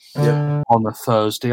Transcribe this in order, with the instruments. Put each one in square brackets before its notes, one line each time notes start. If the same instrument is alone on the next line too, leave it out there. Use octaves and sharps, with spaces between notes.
[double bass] D3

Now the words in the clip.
Yep. on a Thursday.